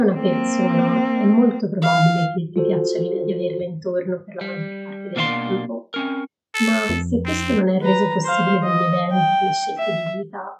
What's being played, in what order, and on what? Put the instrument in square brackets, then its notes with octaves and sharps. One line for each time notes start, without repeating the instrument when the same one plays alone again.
[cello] A#3 C4
[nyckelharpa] F5
[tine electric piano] F4 F#4 A4 C5
[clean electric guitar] G3
B2 A#3 D4 E5 F5 C6
C4 C#4 A#4
[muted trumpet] A4
[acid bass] F2
[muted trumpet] C4
[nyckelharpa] B4 A#5
C5 F5
D#5
G5
E5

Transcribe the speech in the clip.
una persona è molto probabile che ti piaccia l'idea di averla intorno per la maggior parte del tempo, ma se questo non è reso possibile dagli eventi, le scelte di vita